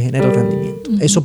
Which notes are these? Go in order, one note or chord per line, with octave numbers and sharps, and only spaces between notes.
G3 A4
A#4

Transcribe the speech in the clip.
genera el rendimiento. eso,